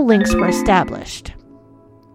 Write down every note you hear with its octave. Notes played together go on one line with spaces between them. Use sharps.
A3
C5
F4
D4
C4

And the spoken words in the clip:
links were established.